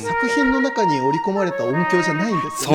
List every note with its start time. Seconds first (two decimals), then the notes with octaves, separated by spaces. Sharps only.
0.02 A#4
0.74 A#5
1.35 A4
1.48 C#5
1.73 D#4
2.30 C#6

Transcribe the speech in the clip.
作品の中に織り込まれた音響じゃないんですよね。